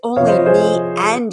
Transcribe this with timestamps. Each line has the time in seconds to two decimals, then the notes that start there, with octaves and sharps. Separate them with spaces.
0.16 C3 F3 C#5 F5
0.27 C5 D#5
0.46 G#4 C5